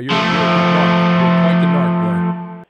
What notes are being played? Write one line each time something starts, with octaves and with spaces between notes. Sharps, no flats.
F3 A3